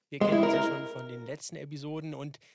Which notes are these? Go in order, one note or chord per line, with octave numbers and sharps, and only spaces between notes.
G#3
E4
A#4
A#4